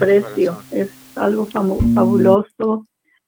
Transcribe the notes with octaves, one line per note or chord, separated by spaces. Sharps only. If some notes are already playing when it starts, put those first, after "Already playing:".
Already playing: C3
A#2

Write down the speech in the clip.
Ni precio. Es algo fabuloso